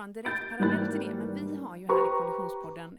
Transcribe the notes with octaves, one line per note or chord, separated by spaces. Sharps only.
G6 A6 D7
G#1 E3 G3 A#3 F#6 A6
G4 B4 C5 A#5 C#6